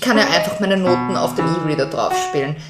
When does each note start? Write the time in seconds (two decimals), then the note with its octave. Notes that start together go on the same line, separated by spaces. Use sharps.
0.15 C#4
0.35 D#5
0.86 B2
1.39 E3
2.11 F#4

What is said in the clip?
kann ja einfach meine Noten auf den E-Reader draufspielen.